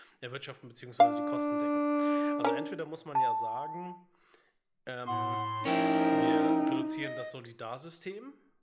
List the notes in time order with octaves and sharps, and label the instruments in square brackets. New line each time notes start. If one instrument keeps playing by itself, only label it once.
[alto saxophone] D4 [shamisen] F5
[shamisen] C#4 A#4
[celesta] A5
[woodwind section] A2 C6 [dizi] F#5
[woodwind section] F3 A#4 [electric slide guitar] C#4 E4 [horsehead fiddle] D#4 [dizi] G5
[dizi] D#5